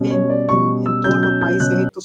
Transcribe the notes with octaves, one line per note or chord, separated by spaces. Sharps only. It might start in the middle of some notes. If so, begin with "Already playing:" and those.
Already playing: B2 G3 C#4
C#5
D5
B2 G3 C#4 C#6
E6
B2 F#3 C#4 G6
G6
G6
B2 F#3 C#4 F#6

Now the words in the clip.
en, en, todos los países estos